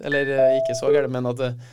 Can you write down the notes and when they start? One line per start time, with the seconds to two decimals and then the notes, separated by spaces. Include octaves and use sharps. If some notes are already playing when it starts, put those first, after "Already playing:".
0.12 A6
0.38 E5
0.87 A4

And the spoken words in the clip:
Eller uh, ikke så gærent, men at